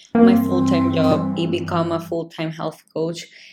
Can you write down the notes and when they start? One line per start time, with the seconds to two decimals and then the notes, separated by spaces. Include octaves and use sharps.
0.15 G2 E3 A#3 C4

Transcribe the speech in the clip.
my full-time job y become a full-time health coach.